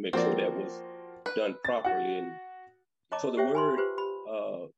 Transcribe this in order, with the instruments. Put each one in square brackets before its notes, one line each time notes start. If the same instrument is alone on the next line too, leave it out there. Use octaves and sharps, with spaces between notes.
[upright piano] F3 A#3 F#4 [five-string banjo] C4 D5
[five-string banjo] B4
[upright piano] A6
F#4 F#5
[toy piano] C#5 D#5 A5 A#5 D6
G4 C5 C#5 E5 G5
G#5 B5 C6
F4 G4 B4 C5
B5